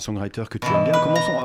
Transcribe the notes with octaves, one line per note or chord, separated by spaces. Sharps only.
B2 E3
D#5
B4
A#5